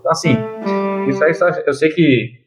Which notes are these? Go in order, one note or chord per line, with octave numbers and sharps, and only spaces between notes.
A3
G3